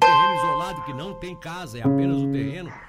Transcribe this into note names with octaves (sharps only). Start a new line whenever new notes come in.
C5 A5
C#3